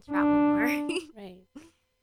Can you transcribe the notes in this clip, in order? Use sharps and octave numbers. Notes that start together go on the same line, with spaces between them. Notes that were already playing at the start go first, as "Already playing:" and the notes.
D4